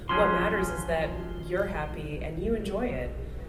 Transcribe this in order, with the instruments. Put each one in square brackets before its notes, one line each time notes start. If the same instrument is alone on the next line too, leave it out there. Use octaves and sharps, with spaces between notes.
[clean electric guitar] F3 F#3 C#4 [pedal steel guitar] C6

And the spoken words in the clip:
What matters is that you're happy and you enjoy it.